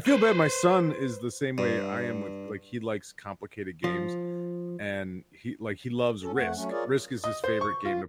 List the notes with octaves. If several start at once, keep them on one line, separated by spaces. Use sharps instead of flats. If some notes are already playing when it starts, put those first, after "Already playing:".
B4 C5
G2
F3
C#4 A4
F2 A3 F#5
F#3 A3 C#4
F4 G#4 A#4 C#5 D5
D#5
C5
C#6
F4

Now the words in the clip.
feel bad. My son is the same way I am with like he likes complicated games, and he like he loves Risk. Risk is his favorite game to